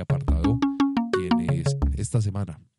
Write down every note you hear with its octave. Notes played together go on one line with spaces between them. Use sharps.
C#3
C#2
C#4
C#4
C#4
A#3
F#4
A#3
C#3
C#3
C#2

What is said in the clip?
Apartado, quienes esta semana